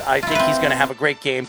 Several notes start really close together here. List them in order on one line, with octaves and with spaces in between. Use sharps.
F4 E4 C5 B4 C4